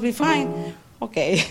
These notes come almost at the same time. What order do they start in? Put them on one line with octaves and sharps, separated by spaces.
D4 E3 E4 G#4 F3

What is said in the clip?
be fine. Okay.